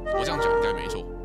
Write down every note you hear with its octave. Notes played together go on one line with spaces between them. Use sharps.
D#5
G4
D5
D4
A#4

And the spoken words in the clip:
我这样讲应该没错。